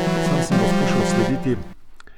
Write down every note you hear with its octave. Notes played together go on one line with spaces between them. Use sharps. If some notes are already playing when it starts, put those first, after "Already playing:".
Already playing: E3 F#3
F3 G3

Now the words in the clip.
Sam sem pa skušal slediti